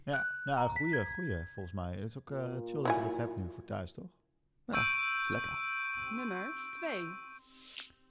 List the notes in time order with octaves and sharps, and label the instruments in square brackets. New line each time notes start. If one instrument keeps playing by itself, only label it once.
[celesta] F#6
A#5
B6
G#6
[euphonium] A#2
[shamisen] F#3 E4 G#5
[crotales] C#6 E6 G6 D7 D#7